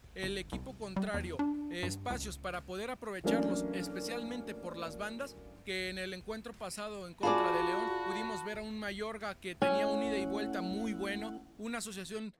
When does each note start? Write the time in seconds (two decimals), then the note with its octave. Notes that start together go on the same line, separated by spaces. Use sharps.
0.23 G1
0.52 C2
0.96 G3
1.14 E2
1.39 D4
1.83 G2
2.10 C#2
3.24 E3 F#3 A3 A#3 C#4 D4
7.23 F4 F#4 G#4 D5 A5 B5
9.62 A3 C#4 E4 F#5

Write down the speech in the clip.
el equipo contrario espacios para poder aprovecharlos, especialmente por las bandas, que en el encuentro pasado en contra de León pudimos ver a un Mayorga que tenía un ida y vuelta muy bueno, una asociación